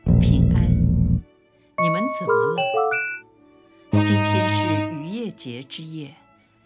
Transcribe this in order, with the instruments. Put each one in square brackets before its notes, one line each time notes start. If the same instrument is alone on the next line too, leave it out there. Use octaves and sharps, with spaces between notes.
[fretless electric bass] E1 A#1
[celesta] D#5 C#6 C#7
G#4 A#4 B5 C6 D6 F6
C#5 G5 E7 F#7
A4 F5 F#5 D6 E6
F#6 D7 E7
[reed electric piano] G#2 [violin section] D#4